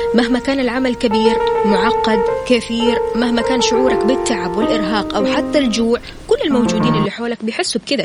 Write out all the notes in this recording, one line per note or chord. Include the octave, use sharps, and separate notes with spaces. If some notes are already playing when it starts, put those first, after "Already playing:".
Already playing: A#4
A4
A#4
A#4
A4
A#4
A4
A#4
C5
A4
A#4
C5
A#4
A4
G4
F4
D#4
C4
A3
F3
D#3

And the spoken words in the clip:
مهما كان العمل كبير معقد كثير مهما كان شعورك بالتعب والإرهاق أو حتى الجوع كل الموجودين اللي حولك بيحسوا بكذا.